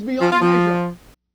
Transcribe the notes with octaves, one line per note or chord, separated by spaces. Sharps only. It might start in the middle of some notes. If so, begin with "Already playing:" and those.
F3
F4
F3